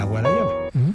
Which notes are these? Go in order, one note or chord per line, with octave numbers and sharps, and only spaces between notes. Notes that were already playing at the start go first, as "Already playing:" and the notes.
Already playing: E2 D#3 F#3
C#5